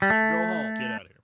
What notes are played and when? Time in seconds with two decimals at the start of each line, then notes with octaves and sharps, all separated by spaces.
0.02 G3
0.10 A3